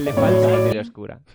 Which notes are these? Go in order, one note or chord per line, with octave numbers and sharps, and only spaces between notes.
D5
A2 F#3 C#5
D5